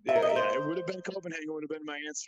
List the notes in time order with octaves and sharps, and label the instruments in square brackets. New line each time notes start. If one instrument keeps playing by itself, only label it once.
[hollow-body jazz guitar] E5
A#4
D#5
E5
C5